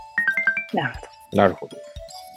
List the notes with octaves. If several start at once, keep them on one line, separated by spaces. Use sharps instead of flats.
A#6
G6
C7
G6
D7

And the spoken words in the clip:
なるほなるほど。